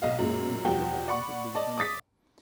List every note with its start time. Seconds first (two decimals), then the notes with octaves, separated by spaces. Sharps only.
0.02 B1 D#5 F5
0.19 F#2 A#2 G#3
0.65 E2 B2 F3 G3 F#4 G5
1.08 D5 F#5 B5 C#6
1.55 D5 D#5 A5
1.78 D6 D#6 A6 B6